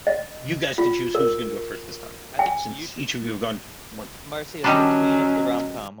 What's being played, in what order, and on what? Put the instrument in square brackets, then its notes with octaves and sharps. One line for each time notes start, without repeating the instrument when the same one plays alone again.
[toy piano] D#5
F4
A#4
G#5
[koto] D#3 G3 D4 [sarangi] F#3 [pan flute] C#4 [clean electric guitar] D#5 A5